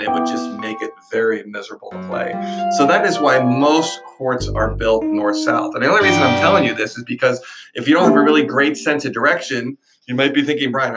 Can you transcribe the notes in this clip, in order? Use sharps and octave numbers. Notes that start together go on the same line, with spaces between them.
B3 E4 G5 D6
C#6
F#2
F4
G3
F5
A#4
F4
D5
G#5
G5
B4
G1
D#4
G2 F#4 D5 G5
A3 A#3 D4 G4 G#4 E5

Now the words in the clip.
It would just make it very miserable to play. So that is why most courts are built north south. And the only reason I'm telling you this is because if you don't have a really great sense of direction, you might be thinking, Brian,